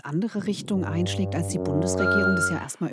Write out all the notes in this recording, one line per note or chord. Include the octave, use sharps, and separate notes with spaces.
G2
F#2
F6